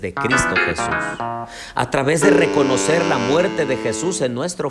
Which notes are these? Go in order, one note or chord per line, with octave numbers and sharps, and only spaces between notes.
C#3
E3 F3 B3 D4 E5
A#3 C4 F4 F#4 G#4 A4
A#2 G3 A#4
C#3 E3 G#3 D#4
A#2
G2 D4 G#4 A4
A2